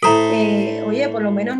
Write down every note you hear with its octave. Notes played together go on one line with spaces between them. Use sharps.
A2 A4 C5 A#5 B5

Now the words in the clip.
Eh, oye, por lo menos